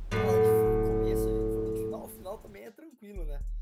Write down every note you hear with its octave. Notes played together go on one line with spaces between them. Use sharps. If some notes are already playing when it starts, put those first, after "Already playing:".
F#2 A2